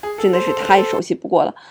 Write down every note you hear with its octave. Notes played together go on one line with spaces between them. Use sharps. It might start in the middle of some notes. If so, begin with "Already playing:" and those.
G#4
A4
C5
A4
C5
A4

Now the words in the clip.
真的是太熟悉不过了，